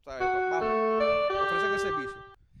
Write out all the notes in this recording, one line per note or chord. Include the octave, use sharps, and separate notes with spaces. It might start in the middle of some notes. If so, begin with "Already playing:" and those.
F#4
A3
D5
G4